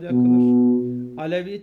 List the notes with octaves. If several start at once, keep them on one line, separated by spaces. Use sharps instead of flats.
B2